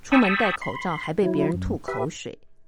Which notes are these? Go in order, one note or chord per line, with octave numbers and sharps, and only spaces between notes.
G5 A5 B5 C#6 D#6 E6
B5 C6
F#3 E4
F#2
G4 B4 E5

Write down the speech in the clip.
出门戴口罩还被别人吐口水，